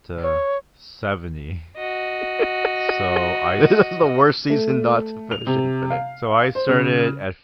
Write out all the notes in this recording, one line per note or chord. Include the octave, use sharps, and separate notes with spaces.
C#5
F#4 D#5
A3
F7
C3
F5
C5
C#3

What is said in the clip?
at uh, 70. so I this is the worst season not to finish infinite so I started at